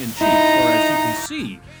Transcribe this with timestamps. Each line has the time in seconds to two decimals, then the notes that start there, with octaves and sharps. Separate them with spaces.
0.21 D#4 E4 A#5